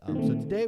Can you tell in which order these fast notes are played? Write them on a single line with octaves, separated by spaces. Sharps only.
D#3 A#2 C4 A3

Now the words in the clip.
Um, so today